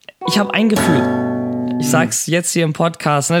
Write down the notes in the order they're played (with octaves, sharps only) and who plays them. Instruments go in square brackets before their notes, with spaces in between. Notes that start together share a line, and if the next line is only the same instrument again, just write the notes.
[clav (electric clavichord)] F#4 B4
[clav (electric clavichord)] G2 A3 C#4 [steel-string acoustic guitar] B2